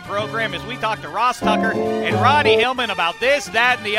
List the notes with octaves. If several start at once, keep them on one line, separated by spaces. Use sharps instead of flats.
C#3
G3 C#4 F4 C5 E5 F5
A3 C#4 F4
G#2 F#4 G#4 A#4 C#5 F#5
G#4 A4 E5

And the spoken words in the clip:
program as we talk to Ross Tucker and Ronnie Hillman about this, that, and the